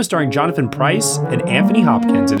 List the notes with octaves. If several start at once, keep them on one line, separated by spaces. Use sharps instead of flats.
C#3
C#3
D3
C#3
C#3
D3
E3
F3
G3
A#3
A#3
C#4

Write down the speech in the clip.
is starring Jonathan Pryce and Anthony Hopkins. It